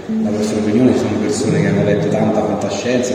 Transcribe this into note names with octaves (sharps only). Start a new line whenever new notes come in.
A3
A#2 D#3 E3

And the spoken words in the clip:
la vostra opinione, sono persone che hanno letto tanta fantascienza,